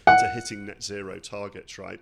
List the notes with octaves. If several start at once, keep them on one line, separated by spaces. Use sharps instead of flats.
F#5